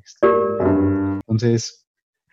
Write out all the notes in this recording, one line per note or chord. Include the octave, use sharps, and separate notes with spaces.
G4 A#4 D5
F#2
G2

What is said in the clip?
este, mundial. Entonces,